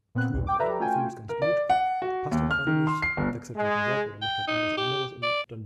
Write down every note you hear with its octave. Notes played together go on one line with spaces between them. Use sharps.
A#2 B3 C4 F#6
B1 E2 G2
G5 D6
G4 A4 B4 D5 E5 A#5
A3 C#4 F4 F#4 G5 G#5
A#4
D5
F#5
F#4
D#2
F6
D#3
C6
C7
G1
G#3
G5
D#4
G4
D5